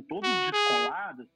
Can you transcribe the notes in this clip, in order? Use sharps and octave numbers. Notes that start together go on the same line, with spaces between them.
F#4
G#4